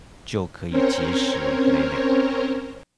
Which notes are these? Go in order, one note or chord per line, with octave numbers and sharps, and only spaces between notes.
C4 C#4 A#4 C5 C#5